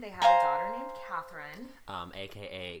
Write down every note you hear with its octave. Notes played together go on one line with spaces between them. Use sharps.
C5 F5 G#5 A#5